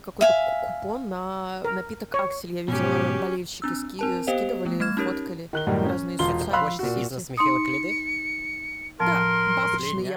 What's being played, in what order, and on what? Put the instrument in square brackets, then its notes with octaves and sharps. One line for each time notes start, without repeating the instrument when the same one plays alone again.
[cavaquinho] E5 F5 G#5
[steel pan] A#4
C#5
[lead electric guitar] G#2 B2 [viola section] F#3 G4 [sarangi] C#4
[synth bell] C4 D4 E6
C4 A#4 A5
B3 G4 C5 D#5 F5 F7
F3 A3 B3
G3 A3 F6 G#6 E7
C#4 D#4 G4 A#4 C#5
[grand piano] D#3 F#6 G7
F#2 A2 D#3 G3
C#4
E1 F4 C6 G7
F5 B5 C6 E6 F#6
A#2 F#4
[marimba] D#4 C6 D#6 [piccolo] C#7
[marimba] A2 F3 A5 [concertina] A#4 [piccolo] C6